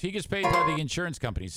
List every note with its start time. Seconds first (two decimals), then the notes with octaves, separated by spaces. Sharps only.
0.43 F4 A#4 C#5 B5
0.53 C6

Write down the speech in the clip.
He gets paid by the insurance companies.